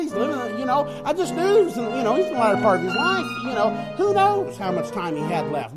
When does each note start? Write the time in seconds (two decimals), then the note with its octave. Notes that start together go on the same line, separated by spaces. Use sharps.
0.11 A#2 G#3 B3 D5
0.39 D5
0.68 D3 G#3 B3
1.24 D#3 F#3 B3 F5
1.80 D#3 G#3 B3 F5
2.08 D#5
2.36 B2 G#3 B3 F#5
2.93 B2 F#3 A#3 F6
3.22 D#6
3.50 D3 G#3 B3 F5
3.78 D#5
4.06 A#2 F#3 B3 D#5
4.34 B4
4.62 D3 F3 A#3 D5
4.90 B4
5.18 D#3 G#3 B3 A#4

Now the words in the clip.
He's living, you know, I just knew he was in, you know, he's in the latter part of his life. You know, who knows how much time he had left?